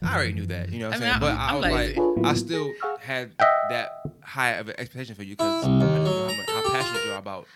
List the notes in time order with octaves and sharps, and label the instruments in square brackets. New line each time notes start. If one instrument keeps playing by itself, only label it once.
[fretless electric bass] F#2 E3 F3
[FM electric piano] B1 A2
G#1 D4 F#4 A6
D4 F4 G#4 A4 B4 C#5
A2 F#3 A#3 B3 E4 F4
G#4 A#6
G#4 F5 F#5 C#6 E6 F6
[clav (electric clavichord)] D#5 E5 F#5 G5
[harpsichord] E4
C2
D#2
F#3
A#5
A4
G4
F4
A#4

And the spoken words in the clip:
I already knew that, you know what I'm I mean, saying? but I'm- I I'm was lazy. like, I still had that high of an expectation for you because I just knew how much, how passionate you are about